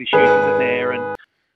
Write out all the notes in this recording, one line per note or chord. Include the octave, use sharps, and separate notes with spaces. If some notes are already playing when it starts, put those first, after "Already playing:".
G#1 G#4 B4